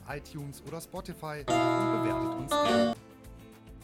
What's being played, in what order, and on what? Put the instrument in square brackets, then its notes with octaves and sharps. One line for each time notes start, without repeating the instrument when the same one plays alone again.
[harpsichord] B2 F5 [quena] E4
[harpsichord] D4 [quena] D6
[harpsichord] A#3 F#4 [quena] D5